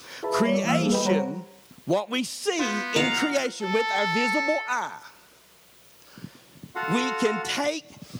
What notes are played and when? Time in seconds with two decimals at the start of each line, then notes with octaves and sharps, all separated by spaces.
0.23 F4 G#4 B4 E5 A5 B5
0.43 G3 C#5 D5
0.64 E3 A#3 C5 F5 E6
0.80 G3 A#3 F4 G#4 A4
0.92 B4 D#5 G5 B5
1.05 G3 C5 C#5 F#5 A#5
2.59 B3 F4 G6
2.96 F5 F#5 A#5
3.62 A4
6.75 F4 F#4 A4 F5 F#5